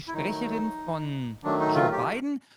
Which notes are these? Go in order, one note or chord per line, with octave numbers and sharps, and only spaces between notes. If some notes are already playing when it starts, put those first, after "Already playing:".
E4
D#3 F#3 A3 D#4
D#3 F#3 A3 D4
D#4
F4
G4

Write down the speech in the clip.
Sprecherin von Joe Biden